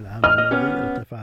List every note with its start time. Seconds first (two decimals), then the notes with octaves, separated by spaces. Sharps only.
0.24 D#5 F6
0.38 D#5
0.51 B3 C#4 G4